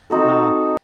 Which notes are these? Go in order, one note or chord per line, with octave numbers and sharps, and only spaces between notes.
C4 D#4 F#4 A4